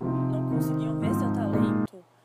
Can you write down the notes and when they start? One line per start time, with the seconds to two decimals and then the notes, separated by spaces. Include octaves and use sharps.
0.01 C3 F3 C4 D#4
0.51 D#3 C4 D#4
1.02 G#2 F3 C4 D#4
1.52 A#2 G#3 D#4